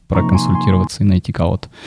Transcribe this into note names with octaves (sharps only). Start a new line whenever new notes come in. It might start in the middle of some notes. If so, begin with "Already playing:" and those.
C3 F3 A#3 D#4 A#5 C#6
G#5 C6
G#5 C6